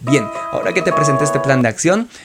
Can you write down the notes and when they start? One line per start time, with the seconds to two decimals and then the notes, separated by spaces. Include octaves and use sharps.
0.07 E4 D#5
0.35 E4 D#5
0.63 A#3 D#5
0.81 D#5
0.91 E3 C#5
1.20 B3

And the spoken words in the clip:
Bien, ahora que te presentes este plan de acción.